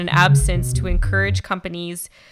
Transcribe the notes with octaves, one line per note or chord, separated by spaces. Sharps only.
D3
C#3
G#1
B2
D#2
D#1
G2
F#2